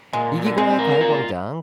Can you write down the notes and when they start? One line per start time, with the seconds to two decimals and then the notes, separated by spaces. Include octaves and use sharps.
0.13 A#2 G#3
0.35 A#2
0.46 D3
0.58 G#3 C4
0.79 A#4
1.01 F4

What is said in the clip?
이기광의 가요광장